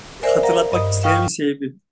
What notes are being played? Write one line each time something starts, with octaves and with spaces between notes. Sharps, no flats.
A#4 C5 D5 E5 G#5
A#4 F5 F#5 A#5
G2 D#5 D#6
F5 G5 C#6 D#6 F6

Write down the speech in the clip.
hatırlatmak istememin sebebi